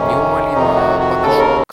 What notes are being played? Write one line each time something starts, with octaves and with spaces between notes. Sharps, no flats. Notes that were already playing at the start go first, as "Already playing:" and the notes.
Already playing: F2 C3 D#3 C#4
F2 C3 D#3 D#4
F#4
F#4
D#2 C#3 A4
A#4